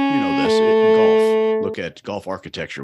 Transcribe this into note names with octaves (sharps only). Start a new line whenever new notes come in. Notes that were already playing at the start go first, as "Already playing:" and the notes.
Already playing: C#4
A3